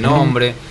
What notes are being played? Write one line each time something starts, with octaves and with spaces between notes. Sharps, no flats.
A#2
C#3
D#3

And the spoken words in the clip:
nombre.